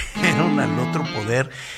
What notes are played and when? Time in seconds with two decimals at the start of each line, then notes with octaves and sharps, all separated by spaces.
0.16 F3 G#3 B3 D4 A4
0.61 E3
1.05 F3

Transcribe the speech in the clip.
dijeron al otro poder,